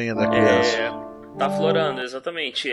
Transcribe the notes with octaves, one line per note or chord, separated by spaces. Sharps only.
A2 A3 D4 F4
D3 G3 D4 G4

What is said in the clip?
ainda a criança. É, tá florando, exatamente.